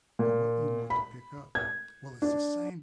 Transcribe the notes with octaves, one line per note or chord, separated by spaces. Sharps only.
A#2
B5
G#6
D4